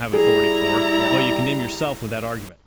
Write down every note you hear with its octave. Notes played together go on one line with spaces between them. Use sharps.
G3 E4 G#4 A#5